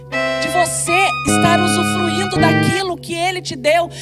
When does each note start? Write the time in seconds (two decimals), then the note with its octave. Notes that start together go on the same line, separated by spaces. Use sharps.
0.12 C4 E5
0.87 D#6
1.28 G#2 F#5 D#6
2.36 A2 D#3 G4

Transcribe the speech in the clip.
de você estar usufruindo daquilo que Ele te deu.